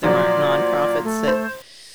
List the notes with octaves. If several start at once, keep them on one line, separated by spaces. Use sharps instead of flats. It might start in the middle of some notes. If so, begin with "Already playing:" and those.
A#2 F3 F#3 D5
A3
C5